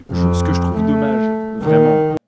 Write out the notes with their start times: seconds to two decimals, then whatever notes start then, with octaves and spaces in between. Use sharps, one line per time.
0.12 F2
0.77 A3
1.62 D#3